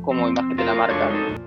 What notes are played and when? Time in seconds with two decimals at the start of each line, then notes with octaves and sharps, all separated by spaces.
0.11 C4
0.58 F4 A#4 F5
0.90 G#3 D4 F#4 A4 C#5
1.10 D#4 A4